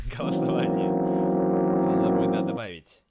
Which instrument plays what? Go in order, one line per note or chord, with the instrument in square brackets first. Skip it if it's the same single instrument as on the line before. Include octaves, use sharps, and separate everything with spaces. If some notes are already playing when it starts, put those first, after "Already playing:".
[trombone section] D#3 E3 F#3 A#3 C4 C#4